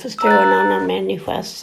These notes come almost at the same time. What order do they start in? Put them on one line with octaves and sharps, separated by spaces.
E6 A#5 F#6 A6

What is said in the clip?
förstå en annan människas